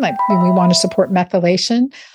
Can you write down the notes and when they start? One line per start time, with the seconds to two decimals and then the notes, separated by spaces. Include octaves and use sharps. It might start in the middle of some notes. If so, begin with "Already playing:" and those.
0.09 G5
0.19 B5
0.30 E5
0.41 E5